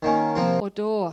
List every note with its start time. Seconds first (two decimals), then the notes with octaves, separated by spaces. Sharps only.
0.02 D#3 A#3 C#4
0.35 C3 F3 A#3 F4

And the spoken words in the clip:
Og da